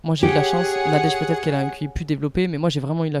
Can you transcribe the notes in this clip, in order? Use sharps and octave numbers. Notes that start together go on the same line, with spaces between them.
G4 G#4 C#5 F#5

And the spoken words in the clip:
Moi, j'ai eu de la chance. Nadège, peut-être qu'elle a un QI plus développé, mais moi, j'ai vraiment eu de la